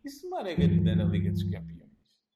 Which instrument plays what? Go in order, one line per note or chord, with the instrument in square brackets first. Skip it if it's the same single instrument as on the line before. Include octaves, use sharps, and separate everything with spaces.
[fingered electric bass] D2 E3 [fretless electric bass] G2 F3